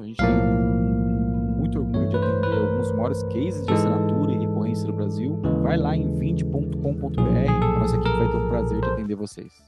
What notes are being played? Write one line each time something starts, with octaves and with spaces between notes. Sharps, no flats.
B1 A2 F3 A#3 F5
G2 E3 A3 C#5
B4
C5
B4
A#4
G#2 E3 G#3 A4
D#2 C#3 E3 G#3
B1 A#2 F3 G#4
G#4
A4
A#4
C5